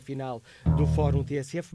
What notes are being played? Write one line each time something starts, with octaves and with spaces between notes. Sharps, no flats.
D#1 D#2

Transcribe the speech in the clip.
final do Fórum TSF.